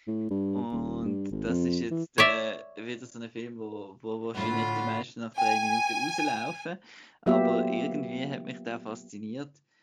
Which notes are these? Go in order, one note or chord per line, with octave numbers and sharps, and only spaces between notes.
A2
G2
D#1
G2
G#1
F2
E3
C#5 D5 E5
A2 D3 F4 F#4 F#5 B5
G5 G#5
F#3 A#3 B3 F4 G4 E5